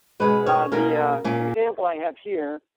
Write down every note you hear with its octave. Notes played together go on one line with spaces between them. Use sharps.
B2 G#3 C#4 B4
C#5
B2 A#3 C#4 A#4
A#2 A#3 C#4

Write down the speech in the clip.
uh, the uh, example I have here